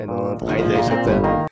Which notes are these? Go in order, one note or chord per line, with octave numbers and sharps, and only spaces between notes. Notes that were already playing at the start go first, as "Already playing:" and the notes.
Already playing: D#3
A#2
D#4
A#1
D#3
A#1 F3
A#2 A#3
A#2 C4
G1 G3
D#3 A#3